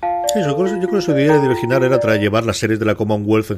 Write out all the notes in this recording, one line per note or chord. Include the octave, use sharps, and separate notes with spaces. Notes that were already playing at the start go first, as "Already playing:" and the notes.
F4 F5 A5
D5
A4
F4
F4
D5
A4 G5 A#5
F4
F4
D5